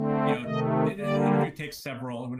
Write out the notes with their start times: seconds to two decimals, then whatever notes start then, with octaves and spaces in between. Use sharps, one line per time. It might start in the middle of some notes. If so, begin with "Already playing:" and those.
Already playing: D3 A3 C4
0.43 C3 D#3 A3 D#5
0.99 D3 G3 A#3 D5